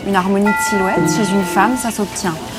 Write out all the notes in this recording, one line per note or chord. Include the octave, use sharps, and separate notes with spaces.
A5 F6 B6
D#3 F3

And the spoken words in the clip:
Une harmonie de silhouette, chez une femme, ça s'obtient